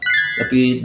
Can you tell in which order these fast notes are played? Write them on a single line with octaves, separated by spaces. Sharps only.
B6 F#6 C7 A6 G#6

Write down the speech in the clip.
Tapi